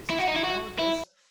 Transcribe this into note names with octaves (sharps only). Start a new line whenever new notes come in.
E4
F#4
D#4
E4
F#4
E4